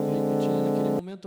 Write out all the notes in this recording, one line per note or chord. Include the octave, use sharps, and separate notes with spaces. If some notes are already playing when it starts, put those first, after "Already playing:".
Already playing: D3 G#3 C4